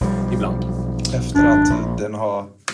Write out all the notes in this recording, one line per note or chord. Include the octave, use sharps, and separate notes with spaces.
B1 F3 G3
G#1 F#2 D4
A#1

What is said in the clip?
Ibland. Efter att den har